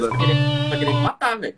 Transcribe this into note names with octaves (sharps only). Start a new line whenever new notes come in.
B2
C#3 D4
B2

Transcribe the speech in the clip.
Eu só queria, só queria me matar, velho.